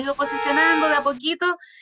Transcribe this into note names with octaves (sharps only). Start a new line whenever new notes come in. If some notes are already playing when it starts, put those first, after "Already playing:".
A4 A#4 G#5